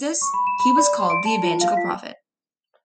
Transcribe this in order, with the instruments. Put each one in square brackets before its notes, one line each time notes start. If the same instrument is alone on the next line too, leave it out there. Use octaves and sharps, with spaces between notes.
[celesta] C#6
B5
E7
B5
D5
C6
D7
A5
F4
F5
B6